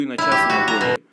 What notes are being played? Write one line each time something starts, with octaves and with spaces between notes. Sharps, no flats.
E4
G4
F#4
A#5
B2